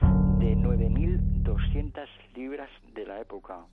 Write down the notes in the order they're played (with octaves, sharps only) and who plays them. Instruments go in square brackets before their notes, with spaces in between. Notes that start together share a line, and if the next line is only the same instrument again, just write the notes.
[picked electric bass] D#1 A#1 F#2 D3